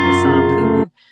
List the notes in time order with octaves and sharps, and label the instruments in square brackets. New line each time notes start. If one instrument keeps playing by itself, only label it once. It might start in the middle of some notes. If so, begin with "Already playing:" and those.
Already playing: [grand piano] F#2 [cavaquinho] F4
[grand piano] C#3
A3